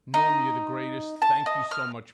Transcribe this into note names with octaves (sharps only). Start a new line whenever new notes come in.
D#4
A5
D#5
F6